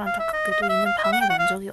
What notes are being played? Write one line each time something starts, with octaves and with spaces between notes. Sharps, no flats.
F5
E5
D#5
D#5
F5
E5
F5
D#5
E5
F#5
G5
F#5
F5